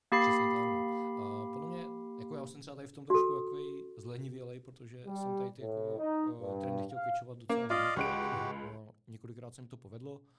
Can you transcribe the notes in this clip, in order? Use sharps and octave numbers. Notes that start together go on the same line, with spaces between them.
A#3 G4 B5 C7
F#4 A4
G3
A2
D#4
G2
F5
A#3
F4 D5 D#5 F5
C#2 G#3 F#4 G4 D7